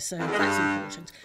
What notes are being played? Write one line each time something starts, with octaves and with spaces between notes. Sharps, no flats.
F2
E2
G#3
G2